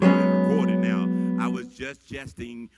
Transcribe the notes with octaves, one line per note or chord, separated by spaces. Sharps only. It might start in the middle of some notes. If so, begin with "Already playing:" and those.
F#3 G#3 B3 C#4